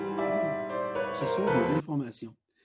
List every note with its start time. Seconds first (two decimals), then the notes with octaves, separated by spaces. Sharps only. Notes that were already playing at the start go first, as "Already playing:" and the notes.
Already playing: G#2 E3 G3
0.18 D5 E5
0.70 C5 D5
0.95 B4 C#5
1.21 A#4 C5
1.37 A#4
1.47 E2 C3 F3 A4 B4